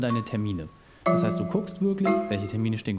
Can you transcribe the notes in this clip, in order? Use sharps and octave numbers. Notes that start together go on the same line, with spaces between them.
C#6
F3 G3 F4 E5
G#3 E4 F#4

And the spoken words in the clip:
deine Termine. Das heißt, du guckst wirklich, welche Termine stehen